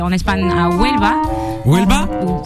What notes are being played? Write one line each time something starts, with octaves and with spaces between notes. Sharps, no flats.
F#2
F4
D4
D#4
A2
A#3
G3
G#2
D3